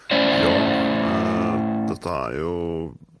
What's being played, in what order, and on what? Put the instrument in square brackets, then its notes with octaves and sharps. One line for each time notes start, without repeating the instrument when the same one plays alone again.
[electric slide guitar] A3 C#4 E4 C5 D5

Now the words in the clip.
Ja, uh, dette er jo